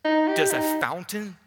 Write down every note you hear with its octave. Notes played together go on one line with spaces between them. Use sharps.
D#4
G4
D#4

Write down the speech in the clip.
Does a fountain